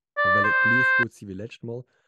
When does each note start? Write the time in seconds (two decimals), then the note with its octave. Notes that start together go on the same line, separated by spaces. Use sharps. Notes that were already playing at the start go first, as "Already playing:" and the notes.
0.17 D5
0.44 C5